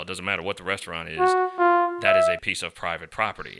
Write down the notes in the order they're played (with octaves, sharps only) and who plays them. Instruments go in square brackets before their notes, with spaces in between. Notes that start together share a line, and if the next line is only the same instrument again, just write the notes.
[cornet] F#4
F4
E5